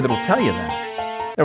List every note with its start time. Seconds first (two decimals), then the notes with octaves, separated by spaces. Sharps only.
0.01 C6
0.10 A#3 G5 A#5
0.31 A#5
0.40 A#3 A5 C6
0.69 A#3 G5 A#5
0.84 A3
0.98 F5 A5
1.20 A#5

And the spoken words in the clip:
that will tell you that. There